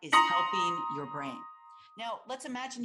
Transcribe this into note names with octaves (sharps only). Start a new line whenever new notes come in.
A#5 C6 D#6 A#6 C#7 F#7